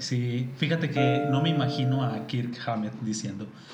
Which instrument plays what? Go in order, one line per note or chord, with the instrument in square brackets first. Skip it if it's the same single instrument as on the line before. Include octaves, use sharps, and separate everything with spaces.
[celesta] D4 A4 D5 F5 F6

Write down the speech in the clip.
Sí, fíjate que no me imagino a Kirk Hammett diciendo,